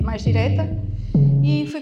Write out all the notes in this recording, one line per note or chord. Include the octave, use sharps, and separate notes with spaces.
C2
G2
D#1
C#3